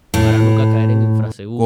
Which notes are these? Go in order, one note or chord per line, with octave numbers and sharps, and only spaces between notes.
A2